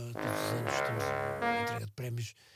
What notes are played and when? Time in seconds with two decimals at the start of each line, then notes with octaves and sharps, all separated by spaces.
0.15 G#1
0.64 C#2
0.96 C#2
1.42 A#3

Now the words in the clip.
todos os anos temos uma entrega de prémios